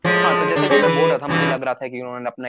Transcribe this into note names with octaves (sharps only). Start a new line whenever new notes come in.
A2 F3 G#3
D3 D4
C4 C#4 G#4
E3 B4
G2 B2 E3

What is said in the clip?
हाँ तो जैसा कि मैं बोल रहा था मुझे लग रहा था कि उन्होंने अपना